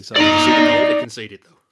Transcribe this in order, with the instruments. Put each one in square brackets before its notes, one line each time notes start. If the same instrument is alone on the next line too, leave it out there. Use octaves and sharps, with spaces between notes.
[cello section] D#4 [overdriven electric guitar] D5 A#5